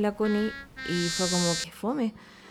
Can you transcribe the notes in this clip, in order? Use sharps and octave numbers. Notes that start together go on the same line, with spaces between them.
C#4
C4